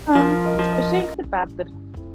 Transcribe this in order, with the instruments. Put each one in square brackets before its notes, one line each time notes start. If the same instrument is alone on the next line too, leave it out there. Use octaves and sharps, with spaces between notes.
[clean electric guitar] F3 [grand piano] F4 A#4
[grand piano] A#4 D#5
[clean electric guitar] F3
[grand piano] A#4 D#5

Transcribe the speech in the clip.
Ja. Bist du eigentlich der Bettler?